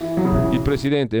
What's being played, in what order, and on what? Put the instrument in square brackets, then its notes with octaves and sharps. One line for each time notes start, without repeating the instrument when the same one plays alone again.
[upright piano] E3
F#3
C#3
[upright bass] B2 [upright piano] E3